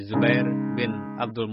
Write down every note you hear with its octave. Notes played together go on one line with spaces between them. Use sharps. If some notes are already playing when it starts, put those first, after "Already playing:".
C#3 G#3 D#4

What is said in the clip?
Zubair bin Abdul